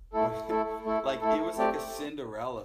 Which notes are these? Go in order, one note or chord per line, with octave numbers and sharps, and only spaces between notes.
A3 E4 A4
A3 E4 A4
A3 E4 A4
A3 E4 A4
A3 C4 G4 D5